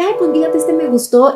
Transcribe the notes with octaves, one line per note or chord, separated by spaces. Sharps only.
D3 E3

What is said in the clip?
ay, pues fíjate, este me gustó